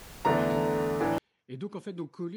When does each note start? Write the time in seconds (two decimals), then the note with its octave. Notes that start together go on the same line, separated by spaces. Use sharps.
0.25 E2 D3 A3 D4 A#5
1.00 A2 E3 A3 D4